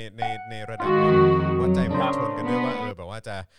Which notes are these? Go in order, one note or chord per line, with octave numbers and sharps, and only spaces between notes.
F#5
D#3 G#3 F4 F#4
F2
F#3
C#3 D4 A#4 C5
B3